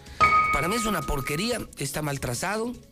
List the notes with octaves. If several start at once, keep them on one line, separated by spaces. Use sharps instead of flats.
D#6 C#7